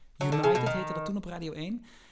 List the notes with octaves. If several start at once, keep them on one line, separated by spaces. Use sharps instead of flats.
F#3
D3
C#3
B2
D#3